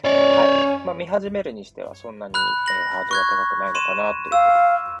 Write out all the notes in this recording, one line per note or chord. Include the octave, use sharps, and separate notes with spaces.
C#4 C#5 D5
B5 F6 F#6
A#6 F#7
C#6 F#6 G#6
C6 D#7 E7
F5 E6